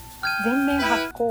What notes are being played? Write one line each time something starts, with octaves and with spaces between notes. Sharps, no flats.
G5 F6 G#6 D#7
E4 B4